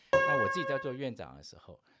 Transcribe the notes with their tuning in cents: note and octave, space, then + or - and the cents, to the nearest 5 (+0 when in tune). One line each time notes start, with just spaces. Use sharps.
C#5 -40